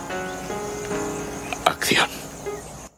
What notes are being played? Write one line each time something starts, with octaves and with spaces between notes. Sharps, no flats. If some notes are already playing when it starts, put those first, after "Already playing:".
Already playing: F#2 F3 F4
F#3 F#4
G#3 G#4
F#2 D#3 G#3
G#4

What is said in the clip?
Acción.